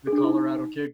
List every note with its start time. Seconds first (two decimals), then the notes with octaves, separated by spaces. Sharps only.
0.07 G#4
0.13 D4
0.18 G#4
0.23 E4
0.29 D#4